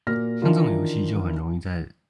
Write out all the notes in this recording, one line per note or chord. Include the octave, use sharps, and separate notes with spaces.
A#2 A#3 F#4 F6 A#6
D#3 E3 D4 F4 A#4